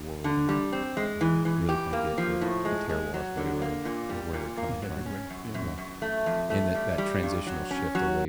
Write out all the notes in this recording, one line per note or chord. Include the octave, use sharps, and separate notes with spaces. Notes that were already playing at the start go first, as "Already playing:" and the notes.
D3
G3
C4
G#3
E3
E3
G4
A#3
F3
A2
G#3
G#3
F#3
D3
A#3
A#2
G3
A#2
A#3
F#3
C#4
F#2
F#2
F#2
A3
F2
A3
G3
G3
G2
F#3
C#4
F#3